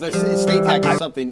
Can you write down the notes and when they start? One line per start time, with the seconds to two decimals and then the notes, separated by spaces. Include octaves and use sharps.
0.13 F3 G3
0.47 E3
0.83 D3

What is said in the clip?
no, the estate tax I- is something